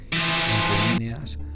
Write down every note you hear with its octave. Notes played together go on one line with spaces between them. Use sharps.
E3 F3